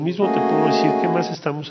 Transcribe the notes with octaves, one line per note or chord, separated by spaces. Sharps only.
A3 A#3 C#4 F#4 G#4 D#5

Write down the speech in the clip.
mismo te puedo decir, ¿qué más estamos